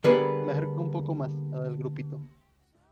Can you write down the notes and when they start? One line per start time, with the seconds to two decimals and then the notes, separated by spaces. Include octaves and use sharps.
0.04 D3 G3 A#3 B3 G#4 B4